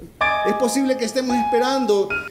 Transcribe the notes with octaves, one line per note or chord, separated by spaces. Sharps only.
D#5 G#5 D6 G#6 A6 D7
G#5
F6 D#7